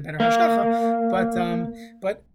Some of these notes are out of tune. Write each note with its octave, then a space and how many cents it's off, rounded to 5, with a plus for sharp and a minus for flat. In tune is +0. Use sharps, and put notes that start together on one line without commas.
A#3 -20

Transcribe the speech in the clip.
better hashgacha. But um, but